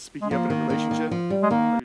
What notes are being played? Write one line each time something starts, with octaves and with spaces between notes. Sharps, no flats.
G#3
F3 A#3
D#3
D#3
D#3
F3
G3
G#3
D#3 A#3